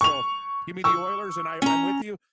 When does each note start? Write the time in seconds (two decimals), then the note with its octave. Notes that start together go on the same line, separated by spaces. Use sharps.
0.01 C#6 F7
0.84 C#6 E6
1.62 C#4 A#5